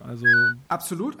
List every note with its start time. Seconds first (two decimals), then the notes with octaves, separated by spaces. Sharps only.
0.25 G#6
0.33 F#6